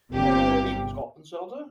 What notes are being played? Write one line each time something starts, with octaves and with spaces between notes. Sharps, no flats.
G1 C3 A#3 G4